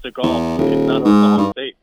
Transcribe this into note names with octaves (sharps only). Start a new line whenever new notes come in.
E2
D#1
G#2
G2